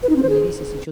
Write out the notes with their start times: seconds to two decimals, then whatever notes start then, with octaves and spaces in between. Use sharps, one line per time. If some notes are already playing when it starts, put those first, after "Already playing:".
0.03 B4
0.09 D#4
0.16 C4
0.23 C5
0.29 G#4